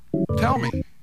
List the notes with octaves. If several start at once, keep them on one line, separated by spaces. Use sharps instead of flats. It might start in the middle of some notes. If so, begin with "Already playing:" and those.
D#3 E3 F#3 G3 C#4 E4
F2 G#2 C#3 A3 B4 D5
B2 A#3 A#5 B5
F2 D#3 C4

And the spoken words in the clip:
Tell me